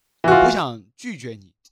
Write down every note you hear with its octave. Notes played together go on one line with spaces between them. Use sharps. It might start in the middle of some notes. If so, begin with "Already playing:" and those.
E3 F4 F#4